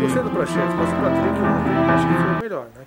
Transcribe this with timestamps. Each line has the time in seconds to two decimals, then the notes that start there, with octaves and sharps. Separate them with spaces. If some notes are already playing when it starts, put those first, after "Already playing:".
Already playing: F3
0.10 E2
0.18 C4
0.33 F3
0.48 E4
0.55 F3
0.77 F1 E4
0.99 C3
1.07 E4
1.21 F1
1.36 G#3
1.44 E2
1.65 C3 E4
1.88 E2
2.10 F3 E4